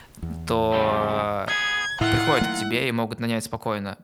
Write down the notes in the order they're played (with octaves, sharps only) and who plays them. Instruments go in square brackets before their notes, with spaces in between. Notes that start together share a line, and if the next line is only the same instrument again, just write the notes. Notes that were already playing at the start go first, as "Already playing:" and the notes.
[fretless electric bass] E2
[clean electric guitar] C#3 G3 C4
[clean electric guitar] B3 G#4 [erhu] G#6
[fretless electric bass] A2 [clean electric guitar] D#3 F4 [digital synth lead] E4 [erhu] F#5
[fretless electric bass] F#3 A3 A#3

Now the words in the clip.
то э, приходят к тебе и могут нанять спокойно.